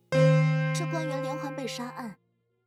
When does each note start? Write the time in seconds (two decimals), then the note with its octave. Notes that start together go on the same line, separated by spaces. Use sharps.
0.12 D#3 C4 C5